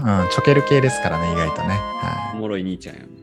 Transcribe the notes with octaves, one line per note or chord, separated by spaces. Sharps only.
D#3 C5
G#3
D3 G#5
C6
G#3
D6
C6
F3 A#5
C6
A#3
G#5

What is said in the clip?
なうん、ちょける系ですからね、意外とね。はい。おもろい兄ちゃんよね。